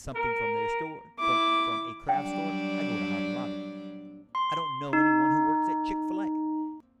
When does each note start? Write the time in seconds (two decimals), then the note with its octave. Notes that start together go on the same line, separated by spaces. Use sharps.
0.15 A#4
1.20 E4 D6
2.09 F#3 G3 D4 G5
4.35 C6
4.93 D#4